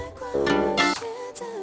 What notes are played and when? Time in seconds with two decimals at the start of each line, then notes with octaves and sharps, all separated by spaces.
0.33 C#2
0.46 G3 D4
0.78 D4 F4 E5 F5